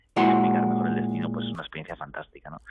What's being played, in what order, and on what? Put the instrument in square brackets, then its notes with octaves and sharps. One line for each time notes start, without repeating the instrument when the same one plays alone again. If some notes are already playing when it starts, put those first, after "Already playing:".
[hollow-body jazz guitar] A#2 G#3 E4 F#4 F#5 C6